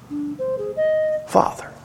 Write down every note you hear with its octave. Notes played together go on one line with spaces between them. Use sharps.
D4
C5
G#4
D#5